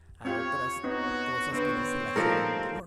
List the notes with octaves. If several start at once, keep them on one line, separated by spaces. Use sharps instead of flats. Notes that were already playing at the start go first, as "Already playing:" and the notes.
C4 F4 G4 C#5 C#6
B3 C4 D#4 F#4 C#5
D3 B3 C4 B4 C#5
F3 G3 A3 D#4 A4 A#4